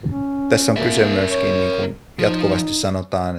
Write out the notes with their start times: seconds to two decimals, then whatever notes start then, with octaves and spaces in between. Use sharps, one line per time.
0.08 C#4
0.77 A#3 A#4 E5
1.30 C#5
2.19 F3 D#4